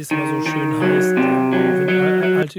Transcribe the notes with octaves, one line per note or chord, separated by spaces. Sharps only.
D#3
D#3
F#3
C3
F#3
F#3
F#3